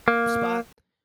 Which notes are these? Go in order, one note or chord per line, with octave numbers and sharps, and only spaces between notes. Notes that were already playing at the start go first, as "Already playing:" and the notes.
A#3